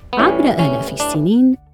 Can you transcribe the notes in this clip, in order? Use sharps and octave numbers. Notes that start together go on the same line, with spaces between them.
B3
A2 E3 G3 C#4
C#4
D4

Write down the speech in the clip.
عبر آلاف السنين